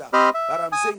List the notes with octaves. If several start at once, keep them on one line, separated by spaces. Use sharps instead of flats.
C4 G4 C5 D#5 B5 F6
E5
G#5 D#6